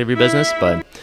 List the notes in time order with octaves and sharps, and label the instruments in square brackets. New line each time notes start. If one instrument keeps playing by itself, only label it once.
[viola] E4 E5